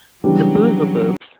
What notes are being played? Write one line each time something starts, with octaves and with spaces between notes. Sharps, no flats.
C#3 E3 F#3 G3 B3 D4